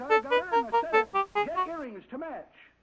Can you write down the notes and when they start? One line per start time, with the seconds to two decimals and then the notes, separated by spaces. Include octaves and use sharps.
0.10 A4
0.31 B4
0.52 A#4
0.73 A#4
0.93 A4
1.15 G4
1.35 G#4
1.56 F#4